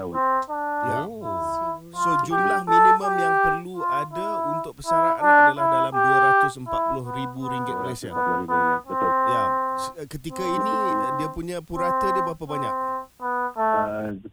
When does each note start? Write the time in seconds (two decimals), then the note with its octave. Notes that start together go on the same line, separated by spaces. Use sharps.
0.14 C4
0.50 D4
1.23 E4
1.96 F4
2.31 G4
2.68 A4
3.04 G4
3.76 F4
4.13 E4
4.87 E4
5.22 D4
5.58 E4
5.94 G4
6.68 E4
7.04 B3
7.41 B3
8.12 B3
8.49 B3
8.86 C4
10.31 C4
11.76 C4
12.50 C4
13.21 B3
13.57 A3